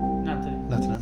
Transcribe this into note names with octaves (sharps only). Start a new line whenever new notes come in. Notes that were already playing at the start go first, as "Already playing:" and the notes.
Already playing: C2 C3 G3 C4 G5
C3 G3 C4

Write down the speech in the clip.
Not today. Not today.